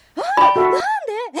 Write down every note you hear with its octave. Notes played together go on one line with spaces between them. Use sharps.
D5 G5 B5
F#4 A4 E5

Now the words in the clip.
あーなんで？